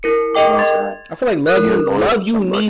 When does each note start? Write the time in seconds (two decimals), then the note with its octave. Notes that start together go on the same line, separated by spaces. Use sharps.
0.03 E4 A#4 C#7
0.35 G#4 A#4 D#5 G5 D6
0.59 C6 G#6 A6
1.47 A#4 F#6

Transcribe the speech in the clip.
you know what I'm saying? I feel like love you love you somebody.